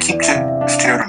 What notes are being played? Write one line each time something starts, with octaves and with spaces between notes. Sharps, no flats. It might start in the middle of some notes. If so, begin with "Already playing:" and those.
Already playing: E2
E3 D5
E5
C3 F5
E5
D4 F5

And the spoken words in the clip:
keep Jeff Jarrett on